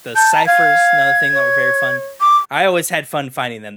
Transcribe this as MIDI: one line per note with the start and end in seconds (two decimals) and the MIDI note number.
0.15 0.46 81
0.15 0.30 91
0.34 0.46 82
0.47 1.17 77
0.47 1.95 92
1.33 2.04 73
2.21 2.37 86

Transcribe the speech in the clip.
The ciphers, another thing that were very fun. I always had fun finding them.